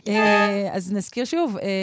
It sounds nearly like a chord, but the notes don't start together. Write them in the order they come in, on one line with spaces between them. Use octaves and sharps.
A5 G#4 D#5 G#5